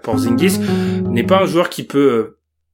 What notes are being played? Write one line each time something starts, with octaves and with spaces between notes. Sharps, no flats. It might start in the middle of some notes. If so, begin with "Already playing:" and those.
G#2 C4
G#2 C4
F#3
G#2 G#3
G#2 F#3
G#2
G#2
G#2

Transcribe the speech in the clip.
Porzingis, n'est pas un joueur qui peut euh,